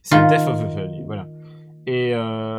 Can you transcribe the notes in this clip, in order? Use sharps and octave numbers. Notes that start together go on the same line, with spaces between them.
D#3 F4